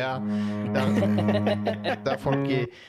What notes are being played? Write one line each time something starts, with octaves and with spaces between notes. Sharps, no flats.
G#2
C#3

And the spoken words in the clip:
Ja. Der, der folk, i,